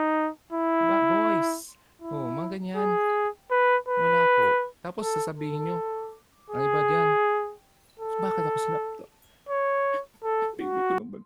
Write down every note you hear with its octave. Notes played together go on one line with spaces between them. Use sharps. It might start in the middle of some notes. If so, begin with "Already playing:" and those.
Already playing: D#4
E4
E4
G#4
B4
B4
A4
A4
G#4
A4
C#5
A4
F#4